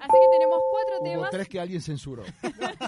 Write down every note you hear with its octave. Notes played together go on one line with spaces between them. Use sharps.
C5 A5